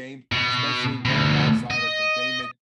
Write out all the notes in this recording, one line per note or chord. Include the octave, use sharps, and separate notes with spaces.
B2
D2 B2
D#5